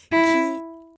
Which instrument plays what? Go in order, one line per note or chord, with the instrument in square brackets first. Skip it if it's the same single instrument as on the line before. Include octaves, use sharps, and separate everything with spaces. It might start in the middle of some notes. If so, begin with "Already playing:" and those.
[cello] E4